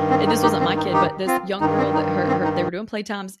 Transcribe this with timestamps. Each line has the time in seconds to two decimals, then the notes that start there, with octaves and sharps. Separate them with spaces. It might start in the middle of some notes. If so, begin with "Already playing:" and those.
Already playing: G2 D#3
0.10 C4
0.27 D#4
0.43 D#4 G4
0.60 C4
0.76 D#4
0.93 D#4 G4
1.26 C4 F4
1.61 G2 D#3 D#4
1.78 C4
1.94 D#4
2.28 C4
2.44 D#4